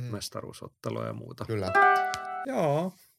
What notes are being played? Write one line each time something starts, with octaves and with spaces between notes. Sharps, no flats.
E5
G4
F#5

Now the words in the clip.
mm. mestaruusottelua ja muuta. Kyllä, Joo,